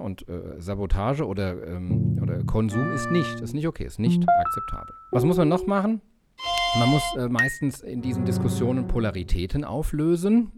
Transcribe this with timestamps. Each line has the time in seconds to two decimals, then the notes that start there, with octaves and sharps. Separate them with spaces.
1.89 F2 A2 C#3 F3
2.71 A#2 D5
4.06 F3
4.28 F5
4.45 E6
5.13 F#4
6.41 F5 C6
7.39 A#6
7.96 F2 G#2 C3 F#3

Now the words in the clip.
Und äh, Sabotage oder, ähm, oder Konsum ist nicht, ist nicht okay, ist nicht akzeptabel. Was muss man noch machen? Man muss äh, meistens in diesen Diskussionen Polaritäten auflösen.